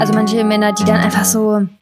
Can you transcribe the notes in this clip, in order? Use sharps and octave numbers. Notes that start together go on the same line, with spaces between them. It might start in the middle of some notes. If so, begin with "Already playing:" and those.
Already playing: F#4
F#2
G#4
F#2
F2
F2
F#2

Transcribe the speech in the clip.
also manche Männer, die dann einfach so,